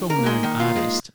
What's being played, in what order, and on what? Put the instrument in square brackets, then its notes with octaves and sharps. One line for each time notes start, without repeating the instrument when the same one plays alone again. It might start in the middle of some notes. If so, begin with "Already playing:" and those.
Already playing: [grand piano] D#3
[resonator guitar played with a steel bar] A#4
[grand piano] A#3
[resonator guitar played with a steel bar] G#3
D#3
F4
G#3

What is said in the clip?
well known artist